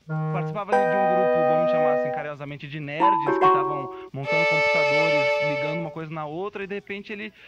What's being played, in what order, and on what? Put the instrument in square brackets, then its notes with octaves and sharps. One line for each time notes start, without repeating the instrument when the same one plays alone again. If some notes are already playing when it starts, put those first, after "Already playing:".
[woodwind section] D#3
[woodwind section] B3 D#5 [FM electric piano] B4 G5
[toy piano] E4 A5 B5
E4 F#4 G4 C#5 G#5 E6
F#4 C#5 F#5 A#5 C6 C#6
[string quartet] A4 D5